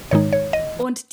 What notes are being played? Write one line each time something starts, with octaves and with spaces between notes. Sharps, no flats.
G#2 D#3 G#3 D#4 C#5
C#5
D#5